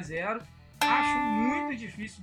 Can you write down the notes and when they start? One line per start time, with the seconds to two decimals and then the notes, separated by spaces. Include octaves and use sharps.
0.81 D4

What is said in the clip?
0 Acho muito difícil